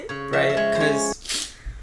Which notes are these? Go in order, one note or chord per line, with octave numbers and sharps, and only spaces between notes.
C#3 C#5
F3 E5
E5
G#3 C#5
C5
C#4 C#5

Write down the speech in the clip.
right? Because